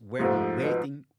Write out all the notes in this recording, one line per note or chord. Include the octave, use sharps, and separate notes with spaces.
G#2 C3 F3 A3
B2